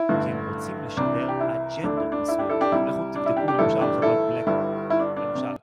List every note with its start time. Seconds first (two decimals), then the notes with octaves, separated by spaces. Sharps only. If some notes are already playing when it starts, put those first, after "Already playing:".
Already playing: E4
0.09 A1 G2 D3 A3
0.97 C2 C3 E3 D4
1.29 G4
1.40 E4
1.83 D2 D3 A3 D4
1.97 E4
2.12 D4
2.28 E4
2.39 D4 G4
2.49 E4 A4
2.61 D4 G4
2.72 C2 C3 G3 E4
3.16 D4
3.26 E4
3.37 D4 G4
3.48 D4 G4
3.58 G1 G2 E3 A3 E4 A4
3.81 D4 G4
4.02 E4 A4
4.47 G1 G2 D3 G3 E4
4.90 E4
4.99 D4
5.16 D4
5.35 C3